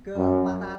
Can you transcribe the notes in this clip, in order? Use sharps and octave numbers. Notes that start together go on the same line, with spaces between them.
F#2